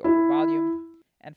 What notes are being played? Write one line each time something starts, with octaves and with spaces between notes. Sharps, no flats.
E4